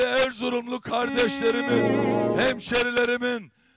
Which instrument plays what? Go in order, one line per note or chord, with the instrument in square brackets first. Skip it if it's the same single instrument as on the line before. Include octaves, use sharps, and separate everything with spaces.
[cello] C#4
[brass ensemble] F#1 B1 G#3 [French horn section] A#2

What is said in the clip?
Erzurumlu kardeşlerimin, hemşerilerimin,